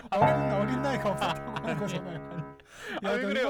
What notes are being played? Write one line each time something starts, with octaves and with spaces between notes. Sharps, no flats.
C#2 D#5 F5 A5